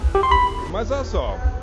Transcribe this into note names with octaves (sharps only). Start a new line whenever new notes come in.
G4
C6
B5